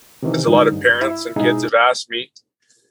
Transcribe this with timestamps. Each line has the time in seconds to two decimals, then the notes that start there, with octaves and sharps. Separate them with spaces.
0.23 C3 D#3 E3
0.47 G#2 D3 D#4
0.72 G2
1.01 E4
1.36 G#2 B2 D#4 E4 G#4